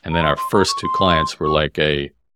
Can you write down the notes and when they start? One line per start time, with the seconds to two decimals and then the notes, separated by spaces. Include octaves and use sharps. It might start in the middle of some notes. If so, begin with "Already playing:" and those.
0.11 A#5
0.22 C6
0.37 C6
0.53 A#5
0.68 C#6
0.83 C6
1.44 C#6